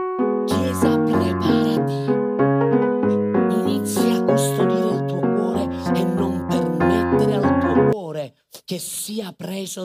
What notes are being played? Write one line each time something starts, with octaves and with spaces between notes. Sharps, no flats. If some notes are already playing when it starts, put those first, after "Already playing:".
Already playing: F#4
G#3 B3
F#2
D#3 A#3
F#2 F4
D#3 A#3
C#3
G#3 B3
C#3 C#4
A#4
G#3 B3
B4
G#2 B4
F#3 A#3
G#2
F#3 A#3
C#3 C#5
F#3 A#3
C#3
F#3 A#3
F2
F3 B3
F2
F3 B3
F2 F4
C#3 G#3 B3
F2 C#4
F4
C#3 G#3 B3